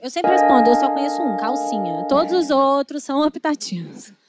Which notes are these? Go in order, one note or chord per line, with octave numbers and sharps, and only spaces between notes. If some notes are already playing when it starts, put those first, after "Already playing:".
D4 A4 A#4 D#5 F5 G#5